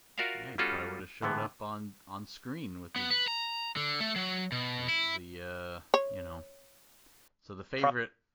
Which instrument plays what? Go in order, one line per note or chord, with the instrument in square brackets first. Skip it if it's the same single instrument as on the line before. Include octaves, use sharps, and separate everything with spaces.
[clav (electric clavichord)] F4 F#4 A#4 D5 E5 F5
G3 B3 C#4 F4 F#4 A4
A2 D3 E3 B3
[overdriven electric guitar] B3
B4
A#5
D3
A3
F#3
B2
E4
[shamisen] C#5